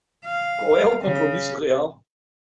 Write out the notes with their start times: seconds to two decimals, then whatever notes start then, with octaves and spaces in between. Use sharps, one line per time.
0.25 F5
1.03 C#3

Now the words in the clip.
Qual é o compromisso real?